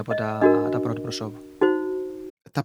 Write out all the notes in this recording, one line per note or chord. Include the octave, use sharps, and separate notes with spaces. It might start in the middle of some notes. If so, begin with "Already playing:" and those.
D#5
D4 F#4 A#4 D#5
D#4 F#4 C5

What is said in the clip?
από τα, τα πρώτα προσώπου. Τα